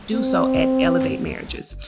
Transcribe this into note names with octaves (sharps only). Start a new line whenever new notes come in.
C4